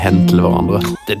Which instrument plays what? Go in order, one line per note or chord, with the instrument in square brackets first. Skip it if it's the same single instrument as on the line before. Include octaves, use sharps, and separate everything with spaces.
[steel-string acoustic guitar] F3 A#3 F4